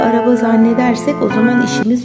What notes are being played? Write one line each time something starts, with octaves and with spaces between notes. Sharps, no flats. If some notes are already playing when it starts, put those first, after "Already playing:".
Already playing: A3 A4
B3
F3
F3
C#3 B3 B4
C#3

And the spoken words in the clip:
araba zannedersek o zaman işimiz